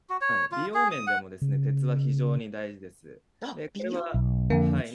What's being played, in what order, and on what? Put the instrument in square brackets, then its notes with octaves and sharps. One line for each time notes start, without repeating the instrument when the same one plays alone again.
[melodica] F#4
C#5
F4
G#4
D#6
F#5
[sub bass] C#3
[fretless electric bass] B1
[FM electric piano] F2 A#3 [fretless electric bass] D3